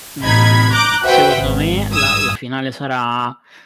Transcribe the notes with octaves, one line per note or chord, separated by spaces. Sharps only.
A1 D#4 B5 G#6
A#5 D6 F#6 G6
F#4 B4 C5 E5 F#5 G5
G#1
G2 D#6 E6 G#6